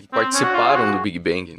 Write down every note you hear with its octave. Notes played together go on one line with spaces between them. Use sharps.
C4
C#4
F#4
F4
G#4
F#4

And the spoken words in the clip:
Que participaram do Big Bang.